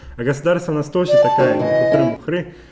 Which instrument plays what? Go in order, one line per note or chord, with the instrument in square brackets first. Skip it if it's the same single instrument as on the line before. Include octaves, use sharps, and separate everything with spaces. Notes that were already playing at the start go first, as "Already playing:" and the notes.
[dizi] D5
A5
[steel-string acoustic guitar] D#3 C4 D4 [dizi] F#4
[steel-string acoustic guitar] C#3 E3 [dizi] D#5
[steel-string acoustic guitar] C#4 E4